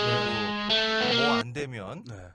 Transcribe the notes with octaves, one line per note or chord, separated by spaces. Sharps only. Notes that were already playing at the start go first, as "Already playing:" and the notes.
Already playing: G#3
A3
B3
A#3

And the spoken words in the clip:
그리고 뭐 안 되면 네.